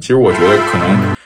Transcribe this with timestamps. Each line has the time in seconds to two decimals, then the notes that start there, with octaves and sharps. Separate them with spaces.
0.22 F4 A4 E5 G5 B5 C6
0.74 G2 B2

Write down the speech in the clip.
其实我觉得可能